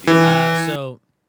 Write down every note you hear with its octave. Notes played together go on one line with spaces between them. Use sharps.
E3